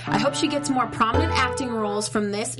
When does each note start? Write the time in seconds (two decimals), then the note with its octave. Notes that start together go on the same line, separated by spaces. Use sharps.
0.07 D3
1.14 F2 A4 B4 A5 G6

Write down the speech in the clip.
I hope she gets more prominent acting roles from this.